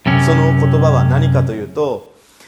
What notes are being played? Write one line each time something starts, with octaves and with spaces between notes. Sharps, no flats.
F#2 C3 C#4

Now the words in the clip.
その言葉は何かというと